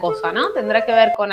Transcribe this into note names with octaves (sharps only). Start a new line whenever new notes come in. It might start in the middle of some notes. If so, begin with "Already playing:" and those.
A4
A4
B4
C5
C5
E5
F5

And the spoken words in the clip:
cosa, ¿no? Tendrá que ver con